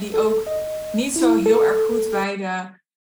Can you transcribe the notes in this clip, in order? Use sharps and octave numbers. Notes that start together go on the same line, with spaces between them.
A4
D#5
E4
A4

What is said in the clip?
die ook niet zo heel erg goed bij de